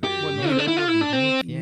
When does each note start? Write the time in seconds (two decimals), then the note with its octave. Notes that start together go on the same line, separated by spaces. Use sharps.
0.04 G4
0.50 C4
0.59 D4
0.67 E4
0.77 F4
0.88 E4
1.01 D4
1.13 C4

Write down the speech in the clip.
¿De Bueno, 1.000 euros, 10.000, 100?